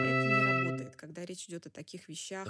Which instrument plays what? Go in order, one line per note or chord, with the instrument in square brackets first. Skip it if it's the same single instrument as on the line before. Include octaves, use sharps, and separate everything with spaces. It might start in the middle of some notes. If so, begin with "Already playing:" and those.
Already playing: [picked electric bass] C3 [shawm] E5